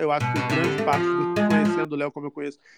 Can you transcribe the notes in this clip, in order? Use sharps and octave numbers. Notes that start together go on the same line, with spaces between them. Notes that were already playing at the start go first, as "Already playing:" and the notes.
B2
B2
C3
D3
A3
F3
G#3
G#3
F3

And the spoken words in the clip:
Eu acho que grande parte do conhecendo o Léo como eu conheço,